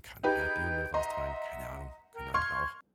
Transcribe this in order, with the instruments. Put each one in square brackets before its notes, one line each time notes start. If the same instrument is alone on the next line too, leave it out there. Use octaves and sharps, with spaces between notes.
[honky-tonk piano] D#4 G4 B4 [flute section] G#4 G5 G6
[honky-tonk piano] D#5 A#5 C6 [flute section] E5 F#5
[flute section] A#4 G5
[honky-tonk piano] C6 C#6 F6 [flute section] G#6